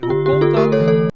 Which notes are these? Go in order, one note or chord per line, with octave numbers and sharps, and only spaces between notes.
F4
D3 G4
G4
D3
F4 A4
A3 G4 A#4
A4 C#5
E3
A4 C#5